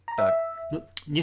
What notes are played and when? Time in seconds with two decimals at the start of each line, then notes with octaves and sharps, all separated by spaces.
0.08 A#5
0.18 E5
0.29 E5